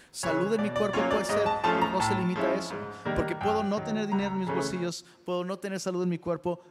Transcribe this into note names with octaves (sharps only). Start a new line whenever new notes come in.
C#3 E3 C#5
B2 D5
D5
F#3 A#3 C#4 F4 C#5
D5
G#2 D#5
A5
F3 A3 C#4 F4 A5
A#5
A2 A5
F3 G#3 C#4 E4
G#2
D#3 G3 A#3 D4
F#2 G5
D#3 F#3
C#2 A#5
C#3 E3 A3 C#4